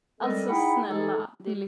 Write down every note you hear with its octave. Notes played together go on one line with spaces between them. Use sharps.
G3 G#3 C4 A4 A#4 D#5
D#4 E4 G#4 F#5 G5 B5
E3 G#3 D#4 G#4 A4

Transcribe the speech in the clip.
Alltså snälla, det, är Mm.